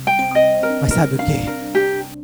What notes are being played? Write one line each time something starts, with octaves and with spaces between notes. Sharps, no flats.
G5
D#5
A#4
A#4
F5
A#4
G4